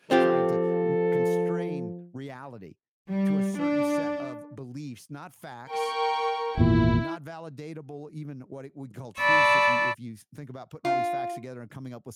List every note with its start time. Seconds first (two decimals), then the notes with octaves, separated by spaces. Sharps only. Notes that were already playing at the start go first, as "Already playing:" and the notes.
0.11 F3 C4 F4 G4 A4
3.09 G3
3.58 D4
5.69 A#4 G5 C#6
6.57 G#1 E2 A#2 E4
9.20 D5 A5 B5 C#6 E6
10.85 F4